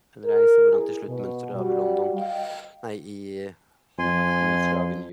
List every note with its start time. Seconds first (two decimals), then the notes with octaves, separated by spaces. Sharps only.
0.24 A#4
0.71 G#3 E4 G#4
1.08 B2
1.54 G3 F#4
2.16 D#5 F5 G5
3.99 F2 G#5 C6